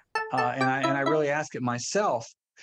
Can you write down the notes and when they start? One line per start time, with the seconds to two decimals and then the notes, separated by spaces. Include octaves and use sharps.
0.15 A4 A5
0.38 A4 A5
0.61 G4 G5
0.84 E4 E5
1.06 E4 E5